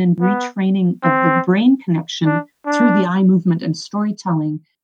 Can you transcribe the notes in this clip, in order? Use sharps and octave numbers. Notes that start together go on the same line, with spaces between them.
B3
C4
D4
D4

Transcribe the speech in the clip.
and retraining of the brain connection through the eye movement and storytelling.